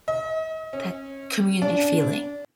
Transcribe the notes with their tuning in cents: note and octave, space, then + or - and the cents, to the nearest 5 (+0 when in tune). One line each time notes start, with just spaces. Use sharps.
D#5 +40
C#4 -25
D4 -25